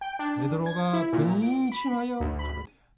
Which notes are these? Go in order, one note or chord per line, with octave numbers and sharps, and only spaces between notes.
G5
D4
G#6
E4
A#2
D7
B5
D2
B5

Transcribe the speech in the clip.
베드로가 근심하여 가로되